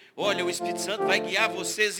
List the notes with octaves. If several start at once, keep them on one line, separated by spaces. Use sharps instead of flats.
C3 F3 A3 D4
A2 F3 A3 F4
D3 F3 A3 G4
A2 F3 A3 F4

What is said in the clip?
Olha, o Espírito Santo vai guiar vocês